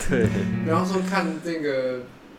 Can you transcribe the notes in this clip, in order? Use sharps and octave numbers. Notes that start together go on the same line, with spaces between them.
F#3
A2
F#3
A#2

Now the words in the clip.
对，比方说看那个